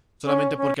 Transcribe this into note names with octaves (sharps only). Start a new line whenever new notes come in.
C#4
C#4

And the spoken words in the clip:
solamente porque